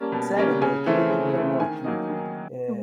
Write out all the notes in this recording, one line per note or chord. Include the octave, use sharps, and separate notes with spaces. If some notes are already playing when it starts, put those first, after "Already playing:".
Already playing: G3 A#3 C#4 A5
B2
G3 A#3 C#4
C#3 G#5
E3 A3 C4
C#3
E3 A3 C4
D#3 G#5
F#3 A#3 D#4
D#3